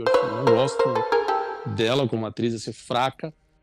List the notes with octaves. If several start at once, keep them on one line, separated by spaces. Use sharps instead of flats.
C5
B4 C#5
A#4 C5
A#4 C5
A4 B4
G#4 A#4
G4 A4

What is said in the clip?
Eu acho, não gosto dela como atriz, ser fraca.